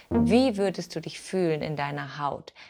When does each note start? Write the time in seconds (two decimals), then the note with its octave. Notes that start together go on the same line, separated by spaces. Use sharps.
0.11 F2 A#3